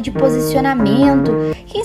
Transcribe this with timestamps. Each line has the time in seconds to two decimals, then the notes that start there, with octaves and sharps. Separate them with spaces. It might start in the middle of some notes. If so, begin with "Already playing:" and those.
0.15 D#3
0.79 C#3
1.02 C#3
1.23 D#3